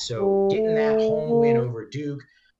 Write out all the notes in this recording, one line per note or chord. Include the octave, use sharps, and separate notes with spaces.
G3
A3
A#3